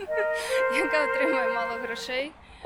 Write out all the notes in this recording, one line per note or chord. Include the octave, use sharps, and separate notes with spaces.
A#4 D#5
A#4 C5